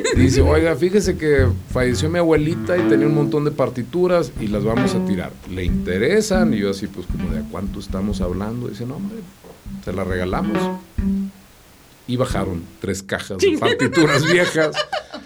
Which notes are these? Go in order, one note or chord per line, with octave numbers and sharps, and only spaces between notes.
F#2
E2
E2
F#2
F#2
G2
F#2
B2
A2
G2
A2
B2
C3
E3
G3
F#3
G3
A3
A3
G3
A3
A3
G3
F#3
A3
G3
G3
G3
G3
F#3
E3
F#3
G3
E3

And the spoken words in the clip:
Dice, oiga, fíjese que falleció mi abuelita y tenía un montón de partituras y las vamos a tirar. ¿Le interesan? Y yo así, pues como de a cuánto estamos hablando. Dice, no, hombre, se las regalamos y bajaron tres cajas de partituras viejas.